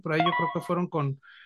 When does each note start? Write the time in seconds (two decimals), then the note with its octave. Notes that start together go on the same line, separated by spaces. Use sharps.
0.20 F5
0.26 C#6
0.32 B5